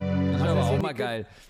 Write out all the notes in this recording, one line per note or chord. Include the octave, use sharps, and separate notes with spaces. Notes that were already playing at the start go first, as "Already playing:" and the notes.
Already playing: F#2 C#3 F#3 B4 D5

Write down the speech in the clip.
Das wäre also aber auch mal geil,